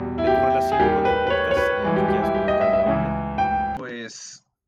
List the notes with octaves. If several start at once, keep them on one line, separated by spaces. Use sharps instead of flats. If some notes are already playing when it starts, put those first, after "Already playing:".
Already playing: E2 B2 G3
E4
G4
G#4
D#2 D#3 G3 G4
B4
B4
C#5
C#5
B4
G2 E3 G#3
G4
G4
E4
G4
D#5
E5
E5
C#2 C#3 E3
G5